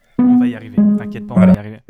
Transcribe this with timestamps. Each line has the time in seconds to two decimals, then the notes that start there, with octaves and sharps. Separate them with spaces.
0.19 B3
0.78 G#3
1.36 F#3